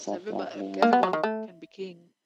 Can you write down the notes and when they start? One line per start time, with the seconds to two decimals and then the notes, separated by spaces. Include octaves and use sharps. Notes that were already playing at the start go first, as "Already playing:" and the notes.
0.82 A#3
0.93 B3
1.03 F#3
1.13 D#3
1.24 A3